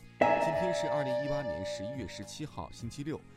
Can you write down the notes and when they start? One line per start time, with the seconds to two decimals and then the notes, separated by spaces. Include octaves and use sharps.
0.22 D5 E5 G#5 A#5 D#7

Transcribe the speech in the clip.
今天是二零一八年十一月十七号，星期六，